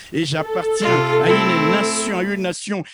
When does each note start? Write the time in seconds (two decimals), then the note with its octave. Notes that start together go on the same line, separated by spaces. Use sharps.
0.43 A4
0.82 C3 F4
1.28 A3 C4 E4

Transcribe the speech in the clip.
et j'appartiens à une nation, à une nation